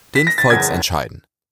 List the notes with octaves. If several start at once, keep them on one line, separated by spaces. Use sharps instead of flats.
B6
A#6
A6
F#1 E2 C#3 G#6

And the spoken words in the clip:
den Volksentscheiden.